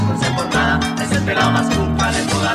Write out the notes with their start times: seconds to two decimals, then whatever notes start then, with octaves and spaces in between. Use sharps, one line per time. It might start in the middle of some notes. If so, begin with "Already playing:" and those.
Already playing: E3 A#3 C#4 G#5 A#5 B5
0.33 F#5
0.54 E3 A#3 C#4
1.36 E3 A#3 C#4 E5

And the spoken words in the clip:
puse por nada, es el pelado más cuca de toda